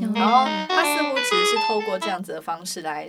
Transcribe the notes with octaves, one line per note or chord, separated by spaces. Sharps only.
A#3
F5
D#4
F#4
D4
B4
G#4
A5
A4
E4